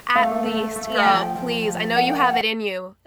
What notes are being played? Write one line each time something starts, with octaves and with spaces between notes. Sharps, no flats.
A3 F5
A3
A3
F3 G5
F3
F3
A#3 F#5
G5
F#5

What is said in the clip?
At least, girl. Yeah. Please. I know you have it in you.